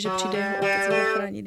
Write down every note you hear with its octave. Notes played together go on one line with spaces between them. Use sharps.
F#3
G3
G3
A3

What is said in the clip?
že přijde jeho otec ho zachránit,